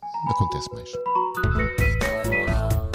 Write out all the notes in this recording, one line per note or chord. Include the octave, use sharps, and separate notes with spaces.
G#5
A#5
B4 G#5 B5
F#4
B4
B4
B5
F#4 A#5 C#6
F#4 D#6 F#6
B4 A#6 C#7
B4 B6 D#7
C#5 A#6 C#7
F4
B6 D#7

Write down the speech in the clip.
acontece mais.